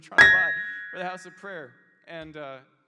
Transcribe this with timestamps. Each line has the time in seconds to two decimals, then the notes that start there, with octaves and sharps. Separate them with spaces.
0.18 G#6 A#6